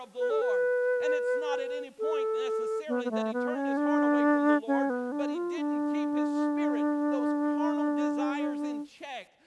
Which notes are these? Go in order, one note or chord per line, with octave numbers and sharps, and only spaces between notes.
B4
A4
B4
A4
B3
B3
A3
B3
C#4
D4
C#4
B3
D4
F4
D4